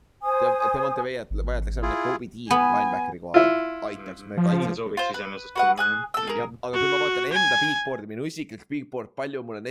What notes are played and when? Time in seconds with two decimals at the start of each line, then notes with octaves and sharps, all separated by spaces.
0.22 C5 G#5 D#6
1.30 G#1
1.82 E4 F4 G#4
2.51 B3 G#5
3.34 E4 F4
4.37 F3
4.97 F4 C5
5.14 B4
5.55 F#4 B4 F#5
5.77 G#4 G#5 F#6
6.14 A4 E6
6.27 G#4 A#4
6.74 F#4
7.33 G#5